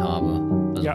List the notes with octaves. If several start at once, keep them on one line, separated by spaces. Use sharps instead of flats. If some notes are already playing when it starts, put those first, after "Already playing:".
Already playing: F#2 G4
D#3
F#2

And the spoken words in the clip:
habe. Also Ja.